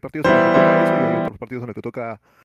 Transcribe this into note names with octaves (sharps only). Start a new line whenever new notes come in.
E3 G3 B3 E4 C5
E3 G3 B3 E4 C5